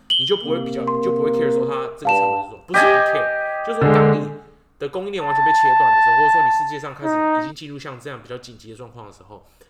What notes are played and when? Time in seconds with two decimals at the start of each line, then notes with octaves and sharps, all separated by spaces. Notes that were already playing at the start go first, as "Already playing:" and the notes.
0.10 F#7 G7
0.43 C3 A#3 A#4
0.88 C6
2.05 G2 F5 A5 E7
2.74 G4 D#5 G#5
3.81 D3 G#3
5.20 A5
7.04 D#4